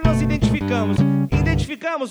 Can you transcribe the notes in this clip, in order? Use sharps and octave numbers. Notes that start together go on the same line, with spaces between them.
F#1 B2 A3
C2 A#2 G#3 A3
G2
C#3 G3 G#3 C#4
C2 G2 D3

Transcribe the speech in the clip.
nós identificamos, identificamos,